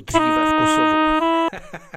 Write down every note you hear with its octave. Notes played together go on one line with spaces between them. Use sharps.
E4
D#4
E4